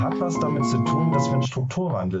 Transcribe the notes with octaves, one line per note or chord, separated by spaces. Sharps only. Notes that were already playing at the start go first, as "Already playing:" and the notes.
Already playing: C4 C#6
G#3
A#2 C6
A#2 C#6
E3 C6
C#3 B5